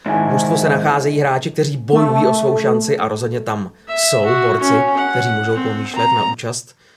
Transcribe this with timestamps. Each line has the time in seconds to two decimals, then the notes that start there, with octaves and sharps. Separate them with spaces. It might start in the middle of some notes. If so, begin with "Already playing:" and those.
0.06 G#2 D#3 E4 G#5
1.93 A3
3.88 E5
4.26 F#4
4.61 C#4
4.97 F#5
5.54 C4
5.95 A#5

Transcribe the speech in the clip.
mužstvu se nacházejí hráči, kteří bojují o svou šanci a rozhodně tam jsou borci, kteří můžou pomýšlet na účast